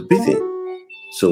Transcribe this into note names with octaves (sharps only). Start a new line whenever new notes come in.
A#4
A#3
D4
A4
F#4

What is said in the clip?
beaten so